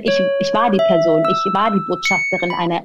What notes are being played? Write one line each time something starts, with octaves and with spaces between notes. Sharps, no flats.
C#5
E5
E6
C#7
B5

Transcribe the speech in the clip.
ich, ich war die Person, ich war die Botschafterin einer